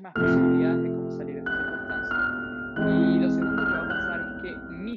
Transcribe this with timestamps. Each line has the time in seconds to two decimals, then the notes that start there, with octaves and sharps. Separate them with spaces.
0.15 C3 F3 A3 F6
1.46 F#6
1.68 F#6
1.90 F#6
2.11 F6
2.76 E3 G#3 C4 F#6
3.42 F6
3.58 F6
3.74 G6
3.90 F#6